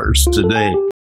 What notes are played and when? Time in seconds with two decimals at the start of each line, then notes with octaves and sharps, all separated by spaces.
0.05 C#2
0.27 F4
0.44 A4
0.56 G#5
0.74 G4